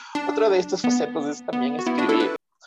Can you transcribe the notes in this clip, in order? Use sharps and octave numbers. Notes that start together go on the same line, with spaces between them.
D4
B3
B3
F#4
B3 E4
D4 F#4
E4 A4
B4